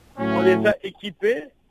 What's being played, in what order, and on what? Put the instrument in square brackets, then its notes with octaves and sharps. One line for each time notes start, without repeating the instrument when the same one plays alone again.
[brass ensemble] A2 F#3 C#4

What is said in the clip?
On les a équipés